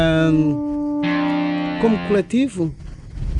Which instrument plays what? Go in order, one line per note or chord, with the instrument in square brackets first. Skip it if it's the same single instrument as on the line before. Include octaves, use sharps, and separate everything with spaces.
[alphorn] D4
[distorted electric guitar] F2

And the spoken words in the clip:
um, como coletivo,